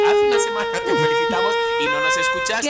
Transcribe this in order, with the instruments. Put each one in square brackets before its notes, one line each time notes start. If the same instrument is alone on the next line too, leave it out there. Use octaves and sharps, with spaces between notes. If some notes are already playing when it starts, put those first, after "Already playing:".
Already playing: [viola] G#4
A#4
A#4
A#4
C5